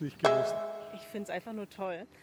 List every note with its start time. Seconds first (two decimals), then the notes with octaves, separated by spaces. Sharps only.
0.25 G#3 E5